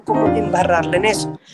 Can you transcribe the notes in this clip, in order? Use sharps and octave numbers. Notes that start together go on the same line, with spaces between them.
D#3
C4 D#4
G4
F2 D4 F4
D3 F3
F2
C3 D#3
C2
C3 D#3